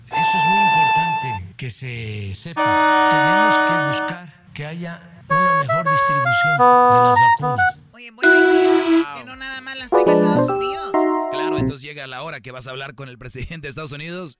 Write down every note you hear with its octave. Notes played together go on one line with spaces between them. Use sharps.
A5
D#4 D5 F#5
C#5
E5
C#5
F5
B3
A#5
B3
F#5
E4 F#4 F#6
F4 F#4 G#4 B4 D5
F3 G#3 D4 B4 D5 A5
B2 D4 C5
G4 E6
D#4 F#4 E5 A#5 C6
A#1 C3